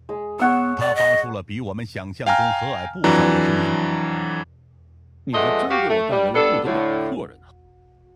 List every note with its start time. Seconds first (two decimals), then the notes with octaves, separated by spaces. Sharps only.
0.09 G#3
0.39 B3 C#5 F#5 E6
0.80 D5
0.95 D#5
2.26 F5 G5 G#5 A#5 F6
3.04 F2 E3 F#3 D4 A#5
5.33 F3 G#3 A3 B3 D4 D#5
5.70 F#4 G4 F5
5.88 A3
6.10 G3
6.34 G3 B3 D4 A4
6.65 A2 D3